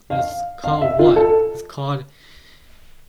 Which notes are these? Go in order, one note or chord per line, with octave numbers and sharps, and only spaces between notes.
F5
F5
E5
F4
A4